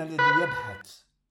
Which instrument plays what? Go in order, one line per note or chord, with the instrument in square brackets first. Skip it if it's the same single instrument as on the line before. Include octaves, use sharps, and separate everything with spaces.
[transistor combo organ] B4